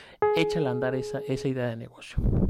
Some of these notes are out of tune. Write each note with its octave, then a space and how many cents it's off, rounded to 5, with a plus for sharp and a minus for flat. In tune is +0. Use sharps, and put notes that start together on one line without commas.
G#4 +20